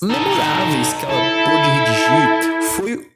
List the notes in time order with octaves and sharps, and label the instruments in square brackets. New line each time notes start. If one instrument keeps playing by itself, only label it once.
[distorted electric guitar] D#4 A4
[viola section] E4 [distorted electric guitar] A4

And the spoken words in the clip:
memoráveis que ela pôde redigir foi